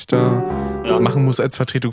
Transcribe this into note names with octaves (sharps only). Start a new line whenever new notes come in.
D3 F#3 G4
F#4
C#2 G4
B2 F#3 A4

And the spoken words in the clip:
ich da Ja. machen muss als Vertretung.